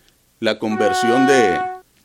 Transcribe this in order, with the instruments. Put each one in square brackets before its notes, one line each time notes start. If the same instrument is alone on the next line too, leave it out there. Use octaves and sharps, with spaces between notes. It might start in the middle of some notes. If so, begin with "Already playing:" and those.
[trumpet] F#4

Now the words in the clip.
la conversión de,